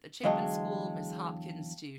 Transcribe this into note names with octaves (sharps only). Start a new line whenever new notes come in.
E2 D3 F#3 G#3 D#5 F5 G5 A5